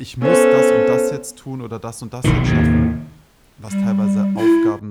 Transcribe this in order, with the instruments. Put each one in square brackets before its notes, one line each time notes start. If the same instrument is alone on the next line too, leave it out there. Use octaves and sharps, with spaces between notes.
[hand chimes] B3 C5 [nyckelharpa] C#4 A4
[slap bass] E1 B1 D3 D#3
D#2 A2 C3
[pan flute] G3
E4